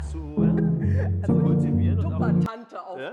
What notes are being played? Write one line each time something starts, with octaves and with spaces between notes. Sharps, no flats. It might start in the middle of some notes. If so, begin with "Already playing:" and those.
Already playing: D2
C#3 E3 G#3
F#2
D3 F3 A#3
F#2
D3 F3 A#3